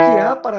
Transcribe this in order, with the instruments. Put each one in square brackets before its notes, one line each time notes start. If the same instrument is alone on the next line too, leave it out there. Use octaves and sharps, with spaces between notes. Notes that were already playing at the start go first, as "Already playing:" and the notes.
Already playing: [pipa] E3 [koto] E4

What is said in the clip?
que há para